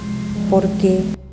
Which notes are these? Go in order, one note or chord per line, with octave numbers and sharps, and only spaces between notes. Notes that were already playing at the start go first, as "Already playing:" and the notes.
Already playing: F2 C3 F3 G#3
F2 C3 F3 G#3
E3 G#3 B3